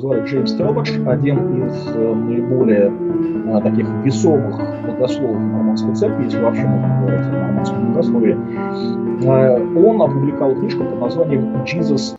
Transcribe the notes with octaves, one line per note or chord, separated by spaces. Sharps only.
C#4
A3
D3
A3
D3
F#3
D4
D4
F3
F3
A3
F3
E3
G#3
A2
G#3
A2
C#4
D4
D4
D4
A2
A2
A2
C#4
C#4
C3
C3
C#4
C#4
G3
A#2
A#2
A#2
G3
A#2
F3
A3
F3
A3
C#3
C#4
F3
C4
C4
A3
C4
A3